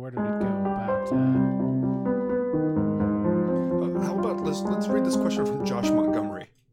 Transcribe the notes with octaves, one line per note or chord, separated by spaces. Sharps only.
G#3
G3
G4
C5
C3
G3
C3
G3
B3
B3
D#3
G#2
G#2
F3
C4
F3
G3
F4
G3
G#3
C4
G#3
G#4
G3
D#4
G4